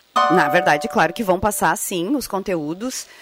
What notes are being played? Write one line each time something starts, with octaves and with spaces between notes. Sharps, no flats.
D5 F#5 C6 D#6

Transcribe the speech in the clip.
na verdade, claro que vão passar sim os conteúdos,